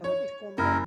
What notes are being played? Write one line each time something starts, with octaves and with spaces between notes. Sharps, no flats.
C#5
F#1 E4 A#4